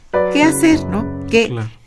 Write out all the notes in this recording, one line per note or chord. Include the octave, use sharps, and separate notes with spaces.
F#3 B4 D5
C#3
F#2
C#3